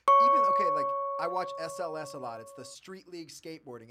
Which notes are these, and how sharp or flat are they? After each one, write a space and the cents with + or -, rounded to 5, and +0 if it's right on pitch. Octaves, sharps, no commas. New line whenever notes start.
C#5 +0 C#6 +0